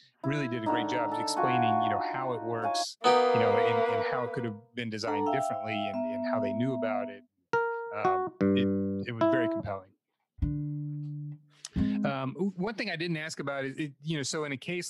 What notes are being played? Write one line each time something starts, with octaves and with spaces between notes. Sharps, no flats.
E4
D3 D#3 D#4
A4
F4 F#4 G#5 C#6
C#5 F5 G#5
A#3 B3 D#4 G4 B4
D4 A4 F#5 A5 A#5
E5 F5 G5 E6
B3 E5 A#5
A#4
F#4
G2
E4
D3
G#3 C4